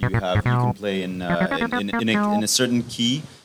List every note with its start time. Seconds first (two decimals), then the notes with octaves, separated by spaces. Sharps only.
0.03 B2
0.14 A#2
0.35 G#2
0.46 B2
1.30 F3
1.40 F#3
1.51 C#4
1.61 A#3
1.72 B3
1.93 A#3
2.14 G#3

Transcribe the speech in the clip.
You have you can play in uh, in in, in, a, in a certain key.